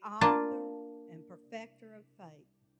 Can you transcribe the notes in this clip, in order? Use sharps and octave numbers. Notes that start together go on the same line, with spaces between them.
A#3 D4 F4 A5